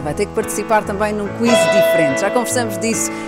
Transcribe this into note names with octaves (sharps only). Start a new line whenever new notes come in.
B3 B4 E5